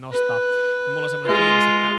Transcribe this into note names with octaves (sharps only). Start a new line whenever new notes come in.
B4
G#3 F4